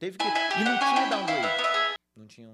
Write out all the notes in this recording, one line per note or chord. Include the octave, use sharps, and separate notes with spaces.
E4 G#5
E4 G#5
G4
G4 F#5
C#4 G#5
E4 G5
E4 G5
E4 F5
B3 E5
B3
E5
G#4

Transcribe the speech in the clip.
Teve que... E não tinha downgrade. Não tinha um...